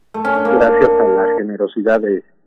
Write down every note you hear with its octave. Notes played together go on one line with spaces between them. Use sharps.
A3
C#4
D4
A#3